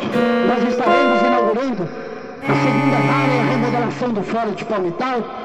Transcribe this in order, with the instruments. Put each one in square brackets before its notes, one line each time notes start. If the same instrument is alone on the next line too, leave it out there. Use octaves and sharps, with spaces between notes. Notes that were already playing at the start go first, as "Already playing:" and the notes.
[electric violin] A#3 [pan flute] B4
[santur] F4 [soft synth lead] D5 [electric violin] F5
[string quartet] C#3 D4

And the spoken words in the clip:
nós estaremos inaugurando a segunda vara e a remodelação do Fórum de Palmital,